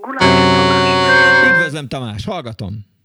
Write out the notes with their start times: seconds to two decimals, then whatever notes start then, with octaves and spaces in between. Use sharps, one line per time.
0.21 F#2 C3 F#3
1.09 C5